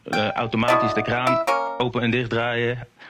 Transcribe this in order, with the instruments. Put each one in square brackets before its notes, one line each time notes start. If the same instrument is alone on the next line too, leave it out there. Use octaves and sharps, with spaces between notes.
[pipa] G5
[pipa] D3 E4 F#4 [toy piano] D#5 D#6
[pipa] E4 E5
[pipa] A#3 C#4 A#4 [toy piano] A#5